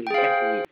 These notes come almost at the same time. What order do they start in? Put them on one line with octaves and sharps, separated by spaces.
G5 G#4 F5 C5